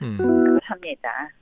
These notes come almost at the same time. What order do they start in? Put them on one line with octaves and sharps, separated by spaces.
F#4 B3 E4